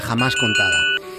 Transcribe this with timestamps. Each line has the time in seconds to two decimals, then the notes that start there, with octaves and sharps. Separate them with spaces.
0.18 F#6 D#7 F7
0.36 E7 F#7
0.55 F#6 D#7 F7
0.72 E7 F#7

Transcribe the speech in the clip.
jamás contada.